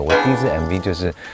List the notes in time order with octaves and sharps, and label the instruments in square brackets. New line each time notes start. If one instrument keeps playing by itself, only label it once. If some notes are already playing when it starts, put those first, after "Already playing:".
[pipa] C#3 E3 B3 D4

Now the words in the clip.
我第一支 MV 就是